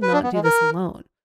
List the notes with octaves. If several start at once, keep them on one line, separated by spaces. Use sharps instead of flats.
B4
D4
B3
G#3
A#4